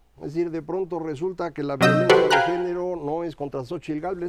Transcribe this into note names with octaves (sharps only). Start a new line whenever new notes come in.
C3 F#3 D#5 E6 G6
F#4 G4 A4 B4 C5
F5 G5 G#5 A#5 B5 F#6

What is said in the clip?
Es decir, de pronto resulta que la violencia de género no es contra Xochitl Gálvez,